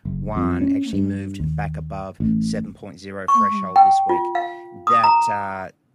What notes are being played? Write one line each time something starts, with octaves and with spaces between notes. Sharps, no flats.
F#1
F2
C#4
G2
D#2
A1
C#6
G5
F4
F5
D#6
A#5